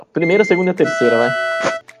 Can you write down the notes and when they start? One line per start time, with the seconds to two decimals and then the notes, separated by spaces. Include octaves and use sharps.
0.21 C7
0.84 E5 F#6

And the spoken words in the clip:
primeira, segunda e a terceira, vai.